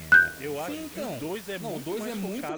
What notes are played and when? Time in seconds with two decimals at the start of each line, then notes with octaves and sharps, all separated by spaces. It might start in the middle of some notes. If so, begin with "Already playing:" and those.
0.12 F#6 G6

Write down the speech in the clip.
é- Eu acho Sim, que o 2 é Não, muito o 2 mais é muito